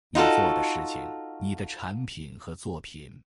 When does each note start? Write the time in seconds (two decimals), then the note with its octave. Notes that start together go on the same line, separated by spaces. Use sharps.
0.15 D#4 F4 F#4 A4